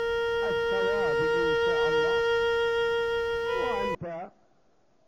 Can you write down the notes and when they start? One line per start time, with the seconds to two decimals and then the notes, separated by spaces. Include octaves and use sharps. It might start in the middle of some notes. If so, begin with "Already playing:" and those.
Already playing: A#4
3.46 B4